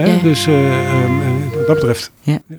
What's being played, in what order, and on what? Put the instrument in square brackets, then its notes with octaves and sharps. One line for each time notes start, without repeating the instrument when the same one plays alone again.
[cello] G2 F4
[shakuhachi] A#4